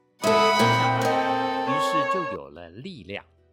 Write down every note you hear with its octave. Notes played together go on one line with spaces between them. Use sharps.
G#3 A4 E5 F#5 B5 D#6
A#2 A#3 C4 G5
A4 A#4 D#5
C#5